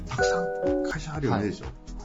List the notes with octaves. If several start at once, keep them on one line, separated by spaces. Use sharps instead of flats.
G4 B4 D5 F#5 F#6
D4 F#4 C#5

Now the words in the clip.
たくさん会社あるよね、はいでしょ。